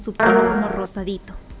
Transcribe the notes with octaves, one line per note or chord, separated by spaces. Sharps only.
F#3 A3 A#3 A#4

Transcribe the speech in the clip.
subtono como rosadito.